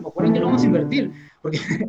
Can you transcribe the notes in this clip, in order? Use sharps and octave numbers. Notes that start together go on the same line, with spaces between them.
E3
A3
F3
B2
D3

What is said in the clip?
Mejor en qué lo vamos a invertir, porque